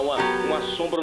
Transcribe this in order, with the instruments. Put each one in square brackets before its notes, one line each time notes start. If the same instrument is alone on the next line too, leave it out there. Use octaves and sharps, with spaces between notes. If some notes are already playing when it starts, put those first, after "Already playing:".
[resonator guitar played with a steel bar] F#3 B3 G4 A4 A#4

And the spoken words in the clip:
uma, uma sombra